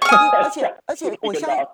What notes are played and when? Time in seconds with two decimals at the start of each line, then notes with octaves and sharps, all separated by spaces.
0.02 C#6
0.05 F6
0.09 G#5
0.12 D#6